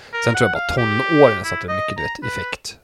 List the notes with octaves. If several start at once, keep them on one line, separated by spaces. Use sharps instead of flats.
A#4
F#5
F5
G4
E4
D#5
A#5
B4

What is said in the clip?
Sen tror jag bara tonåren satte mycket du vet, effekt.